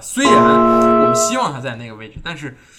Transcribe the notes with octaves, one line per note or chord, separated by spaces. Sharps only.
A#2 G#4 E5 C6